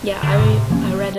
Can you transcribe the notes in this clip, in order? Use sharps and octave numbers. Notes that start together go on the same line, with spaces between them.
D3
C#3
A2 C3
F3 A#3 C#4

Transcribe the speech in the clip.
yeah, I I read